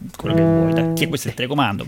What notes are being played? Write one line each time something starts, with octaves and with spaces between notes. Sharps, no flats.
E3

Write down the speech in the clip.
quello che vuoi. Dai. Sì, questo è il telecomando.